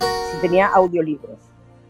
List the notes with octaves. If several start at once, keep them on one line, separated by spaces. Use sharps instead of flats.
F#4 A#4